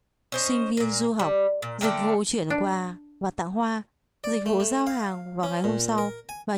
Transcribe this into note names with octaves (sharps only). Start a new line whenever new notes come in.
C#4 C5 D#5
A#2 A#3
G3
A#2
D3 A3 A#3 G5
D4
D5
A3
A3
F5
C#4
A#2
A#4
G#5